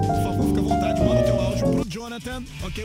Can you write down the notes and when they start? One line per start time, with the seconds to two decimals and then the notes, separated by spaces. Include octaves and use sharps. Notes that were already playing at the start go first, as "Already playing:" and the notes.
Already playing: G#1 G2 E3 A3 G5
0.09 F5
0.39 D2 D3 G3
0.71 F5
0.85 E5
1.00 B1 A#2 F#3 D#5
1.10 D#5
1.16 D5
1.62 C3 F3 A3 C#5